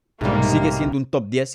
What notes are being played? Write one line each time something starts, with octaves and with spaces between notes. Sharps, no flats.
B1 G#2 C3 G3 A#3 D#4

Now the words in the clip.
sigue siendo un top 10.